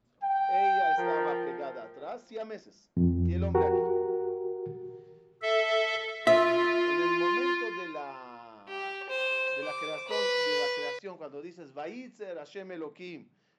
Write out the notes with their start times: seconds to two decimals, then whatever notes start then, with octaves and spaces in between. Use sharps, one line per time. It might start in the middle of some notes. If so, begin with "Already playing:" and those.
0.23 G5
0.98 F3 F4 A#4
2.97 F2
3.55 F#4 G4 A#4
5.42 A4 E5
6.27 F4 E5
8.69 G4
9.10 C5
9.63 D6
10.08 B4